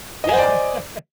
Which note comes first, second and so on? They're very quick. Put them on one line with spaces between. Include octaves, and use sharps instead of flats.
D#5 G#5 C5 D5 D6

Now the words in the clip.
Yeah. and